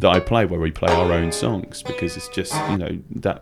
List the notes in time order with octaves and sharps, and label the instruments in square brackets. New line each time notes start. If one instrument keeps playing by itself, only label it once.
[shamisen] C#5
[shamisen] C#3 G3 A#5 [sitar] F3 G#3
[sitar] B3
G2 D3 D#3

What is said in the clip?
that I play where we play our own songs because it's just you know that